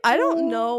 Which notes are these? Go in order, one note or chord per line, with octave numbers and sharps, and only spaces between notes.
E4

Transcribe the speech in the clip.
I don't know